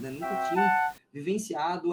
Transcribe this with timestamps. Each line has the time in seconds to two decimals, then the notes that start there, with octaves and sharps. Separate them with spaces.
0.21 C4 F#4 E5 G5
0.56 F#5 A5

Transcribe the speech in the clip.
né, nunca tinham vivenciado